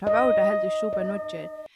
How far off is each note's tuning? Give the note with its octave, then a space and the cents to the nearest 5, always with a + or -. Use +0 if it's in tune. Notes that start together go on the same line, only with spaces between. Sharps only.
D#5 +5
D#5 -40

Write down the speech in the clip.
Det var det helt super nødger.